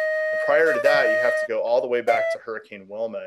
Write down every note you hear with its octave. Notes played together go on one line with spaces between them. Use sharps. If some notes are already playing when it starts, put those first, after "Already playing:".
Already playing: D#5
D#5
D5
D#5
F5
E5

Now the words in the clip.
and prior to that, you have to go all the way back to Hurricane Wilma